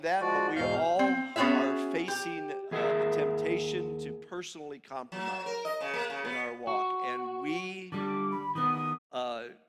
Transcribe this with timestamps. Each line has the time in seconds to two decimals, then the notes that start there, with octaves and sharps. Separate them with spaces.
0.20 F3 G#3 F#4 D5
0.56 E2 G#2 B2 F5 F6 G6
0.99 C4
1.36 B3 C#4 F4 F#4 G#4 E5
2.08 G4
2.71 D#2 G#4 A#4 E5
5.12 F#3
5.46 A#4
5.65 D#5
5.81 C#3
5.94 A#3
6.10 C#3
6.25 B3
6.67 F#4
7.92 D3 G3 D6
8.31 B5
8.55 D#3 B3 D#6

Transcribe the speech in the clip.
that, but we all are facing uh, the temptation to personally compromise in our walk. And we, uh,